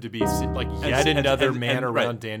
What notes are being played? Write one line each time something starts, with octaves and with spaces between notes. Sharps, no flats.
D2 G2 C3 E3 D#4 F#5
G4 G5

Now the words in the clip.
to be like yet and- another and- man around right.